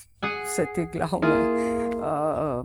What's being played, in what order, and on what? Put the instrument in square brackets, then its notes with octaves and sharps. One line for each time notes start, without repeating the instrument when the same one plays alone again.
[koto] G#4 F#5 G#5
[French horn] A#3 [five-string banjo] E4 A#4 [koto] F4 G#4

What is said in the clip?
vse te glavne, uh,